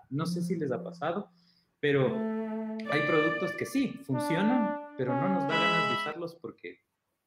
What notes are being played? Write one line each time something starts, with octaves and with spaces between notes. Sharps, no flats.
F3
A3
D5
D4
C#4
G#3 E5 B5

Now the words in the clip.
No sé si les ha pasado, pero hay productos que sí, funcionan, pero no nos da ganas de usarlos porque